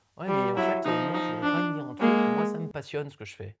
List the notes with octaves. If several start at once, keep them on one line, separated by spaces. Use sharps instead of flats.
G3
F#3 E4
F3 D#4
D#4
D4
G#3 A#3